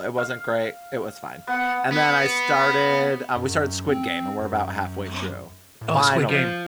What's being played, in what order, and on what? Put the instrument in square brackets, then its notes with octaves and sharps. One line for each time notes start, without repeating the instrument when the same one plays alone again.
[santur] F5
[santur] B3 [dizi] F#5
[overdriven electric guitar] B3
[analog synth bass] F#2
C4
F#2
A2
[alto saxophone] F3